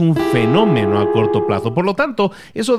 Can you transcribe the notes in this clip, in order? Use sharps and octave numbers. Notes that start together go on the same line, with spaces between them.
E4 F4 G4 G#4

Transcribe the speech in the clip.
un fenómeno a corto plazo. Por lo tanto, eso